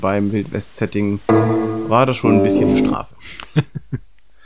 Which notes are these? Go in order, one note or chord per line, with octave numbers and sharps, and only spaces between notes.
A2
G2
G#1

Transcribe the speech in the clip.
Beim Wild-West-Setting war das schon ein bisschen eine Strafe.